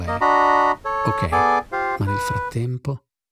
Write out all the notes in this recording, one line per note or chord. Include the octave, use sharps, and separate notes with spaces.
A#3 D#5
D4 F#4 D#5 A#5 B5
A4 C#5
B3 G#4 A4 D5 G#5 D6
F4 G4 C5 F5
B4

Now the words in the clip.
è ok, ma nel frattempo,